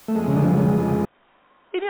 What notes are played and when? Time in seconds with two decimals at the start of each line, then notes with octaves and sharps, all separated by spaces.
0.08 A3
0.15 F2 G#3
0.28 C#3
0.35 F1 D3
0.42 F3
0.50 F#3
0.57 C#3 G#3
0.78 F3